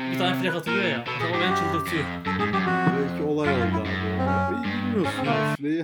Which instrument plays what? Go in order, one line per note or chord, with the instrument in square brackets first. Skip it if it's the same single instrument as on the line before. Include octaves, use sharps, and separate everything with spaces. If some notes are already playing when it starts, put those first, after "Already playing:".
Already playing: [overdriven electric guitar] C3
[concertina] C#5
B4
[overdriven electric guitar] A#2 [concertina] A#4
[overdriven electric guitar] B2 [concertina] A4
[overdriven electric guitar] A#2 [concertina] G#4
[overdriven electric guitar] G#2 [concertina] G4
[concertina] F#4
[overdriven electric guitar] F#2 [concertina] G4
[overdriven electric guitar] F2
[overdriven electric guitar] F#2 [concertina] A4
[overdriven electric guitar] G#2 [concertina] G#4
[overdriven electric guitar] F#2 [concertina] G4
[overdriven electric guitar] F2 [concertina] F#4
[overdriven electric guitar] F#2 [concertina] F4
[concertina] F4
E4
[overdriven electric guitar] F#2
[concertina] C4
C#4
[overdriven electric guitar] G2
[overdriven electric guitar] G#2 [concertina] C#4
[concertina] C4
[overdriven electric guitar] D3 [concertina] A#3
[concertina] A3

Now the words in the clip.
bir tane flag atılıyor ya. Mesela o beni çıldırtıyor. Belki olay oldu abi orada. Bil- Bilmiyorsun yani. Fileyi